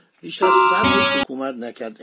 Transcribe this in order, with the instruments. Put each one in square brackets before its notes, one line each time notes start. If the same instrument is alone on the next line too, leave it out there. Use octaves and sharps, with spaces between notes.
[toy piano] F#4 [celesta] A#5 C6 [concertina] D6 E6 F6
[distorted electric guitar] C#4